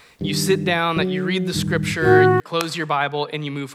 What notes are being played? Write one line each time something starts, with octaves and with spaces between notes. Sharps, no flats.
G2 D#3
F#3
D1 G2 D#3
A2 D#3 F3 F#4